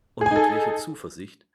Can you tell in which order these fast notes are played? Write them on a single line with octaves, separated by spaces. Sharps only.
G#4 G#5 D#4 A4